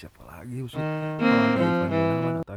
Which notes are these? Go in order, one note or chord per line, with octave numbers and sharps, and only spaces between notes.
D#3
A#3 C4
F3
E3